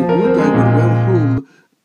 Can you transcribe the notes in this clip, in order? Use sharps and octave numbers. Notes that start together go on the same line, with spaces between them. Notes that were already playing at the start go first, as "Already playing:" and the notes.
Already playing: F3
A#4
C4
G#3
A#2